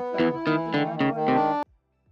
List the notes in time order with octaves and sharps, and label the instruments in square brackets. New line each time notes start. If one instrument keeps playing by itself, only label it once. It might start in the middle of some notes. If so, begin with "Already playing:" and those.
Already playing: [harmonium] B3
E4
[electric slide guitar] E2 E3
[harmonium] E4
[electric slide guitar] D#3
[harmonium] E3
[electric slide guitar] D3 [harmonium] D#3
[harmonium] D#3
[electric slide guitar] C#3
[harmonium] D#3
[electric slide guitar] C3
[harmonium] D4